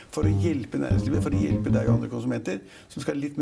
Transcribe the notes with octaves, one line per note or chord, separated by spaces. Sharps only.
G2
G2
G#2
G2
G2
G#2
A2
A#2